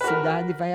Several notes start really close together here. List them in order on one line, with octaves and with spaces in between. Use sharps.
B4 F#4 A#4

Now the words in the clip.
cidade vai